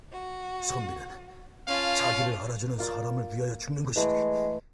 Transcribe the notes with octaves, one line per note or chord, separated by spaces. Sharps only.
F#4
C#4 F4 F5 A5
A#3 F4 D5
E3 G#3 A3